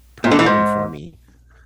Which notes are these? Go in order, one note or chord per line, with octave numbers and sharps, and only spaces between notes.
A#2
D3
E3
G#2